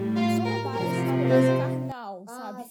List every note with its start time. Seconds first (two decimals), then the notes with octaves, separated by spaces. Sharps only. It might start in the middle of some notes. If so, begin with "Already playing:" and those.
Already playing: A2 G3
0.17 F4 F5
0.46 A#4
0.74 C3 F3 A#4
1.29 C4 C5